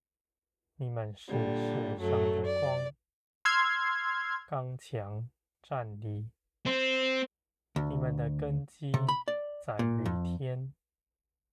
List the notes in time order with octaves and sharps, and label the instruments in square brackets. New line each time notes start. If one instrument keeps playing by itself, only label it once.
[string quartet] A#2 D3 G3
F#2 F#3 A3
D5
[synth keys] C6 E6 F6 G#6 C7
[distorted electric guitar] C4
[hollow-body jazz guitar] D2
C3
B5
D5
A#2
F2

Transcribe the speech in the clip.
你们是世上的光，刚强站立。你们的根基在于天。